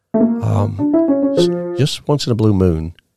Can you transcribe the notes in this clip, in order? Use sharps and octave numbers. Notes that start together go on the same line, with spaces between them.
A3
A#3
D4
E4
C#4
C#4
F3